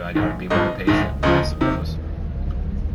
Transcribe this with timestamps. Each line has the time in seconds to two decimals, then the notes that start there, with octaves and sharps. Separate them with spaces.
0.15 A#1 G#2 D#3
0.50 G#1 G2 F3 D#5
0.87 A#1 G#2 D#3
1.23 C#2 C#3 F3 D#5
1.61 C3 D#3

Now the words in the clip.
I got to be more patient, I suppose.